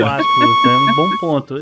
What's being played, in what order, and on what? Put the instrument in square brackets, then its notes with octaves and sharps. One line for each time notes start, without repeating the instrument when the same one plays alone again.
[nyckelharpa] C#6